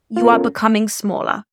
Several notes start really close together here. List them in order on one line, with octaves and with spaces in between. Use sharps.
F4 B3 A#4 A4 C#4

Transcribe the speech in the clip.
You are becoming smaller.